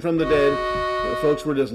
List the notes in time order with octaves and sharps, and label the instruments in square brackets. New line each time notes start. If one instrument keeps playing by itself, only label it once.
[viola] F#4 D#5